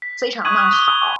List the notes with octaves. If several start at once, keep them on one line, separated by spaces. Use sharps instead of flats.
B6
C#6 D#6 F#6 G#6 D#7 F#7
G7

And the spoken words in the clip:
非常的好，